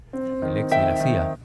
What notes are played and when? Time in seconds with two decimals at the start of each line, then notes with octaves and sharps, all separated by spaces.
0.13 C4
0.42 D#3
0.71 D#3 E5 G5
1.00 D#3